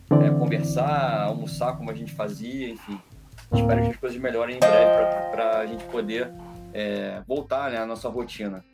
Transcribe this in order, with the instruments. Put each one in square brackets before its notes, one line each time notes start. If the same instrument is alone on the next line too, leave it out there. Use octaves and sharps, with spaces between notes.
[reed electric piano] D3 E3 C4 E4 D5
[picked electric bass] D2 A2 C4 [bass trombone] A#3
[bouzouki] F3 D#5 G5